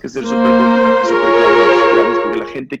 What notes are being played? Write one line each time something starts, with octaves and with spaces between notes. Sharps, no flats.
A#3 C5
F4 G#4 A#4 C#5